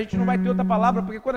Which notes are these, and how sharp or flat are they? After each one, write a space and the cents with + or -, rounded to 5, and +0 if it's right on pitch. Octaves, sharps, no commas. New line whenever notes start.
F#3 +10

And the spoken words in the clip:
gente não vai ter outra palavra, porque quando